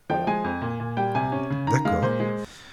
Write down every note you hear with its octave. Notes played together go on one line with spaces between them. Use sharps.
F3 G5
G#3 G#5
F2
A#2
A#2
G3 G5
C3 G#5
C#4
C#3
D#3 A#5
G#3 F5
A#2 C5
G#3